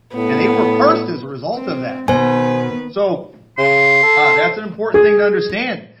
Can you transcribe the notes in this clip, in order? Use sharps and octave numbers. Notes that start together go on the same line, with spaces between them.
A2 B3
C4
B2 D#3 B3 B4 C5 G#5
C#3 C6
A4
G#4